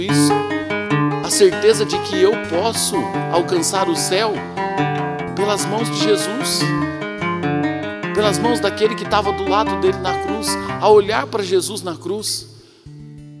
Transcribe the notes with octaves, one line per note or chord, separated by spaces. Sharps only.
D3
G#4
D#4
G#3
D3
G#4
D#4
G#3
D3
G#4
D#4
G#3
F2
F2
G3
D3
F2
F2
G3
D3
F2
F2
G3
D3
F2
F2
G3
D3
D3
D#4
G#3
F3
D3
D#4
G#3
F3
D3
D#4
G#3
F3
D3
D#4
G#3
F3
C3
G4
D4
G3
C3
G4
D4
G3
C3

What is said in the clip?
isso. A certeza de que eu posso alcançar o céu pelas mãos de Jesus, pelas mãos daquele que estava do lado dele na cruz, a olhar para Jesus na cruz.